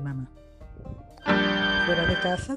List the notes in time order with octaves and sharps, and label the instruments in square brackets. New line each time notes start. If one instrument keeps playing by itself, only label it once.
[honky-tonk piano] A#1 G3 D4 [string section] G6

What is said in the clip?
mamá. Fuera de casa,